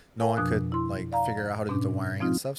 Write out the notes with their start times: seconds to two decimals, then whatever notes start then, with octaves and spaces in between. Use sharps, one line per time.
0.20 A#4 F5 G#5
0.37 F2 B2 F3 D4 D#6 F#6
0.72 E4 C6
1.12 D5 F5 A#5
1.69 G#2 B2 C#4 D4
2.20 F3 C4 D#4 F4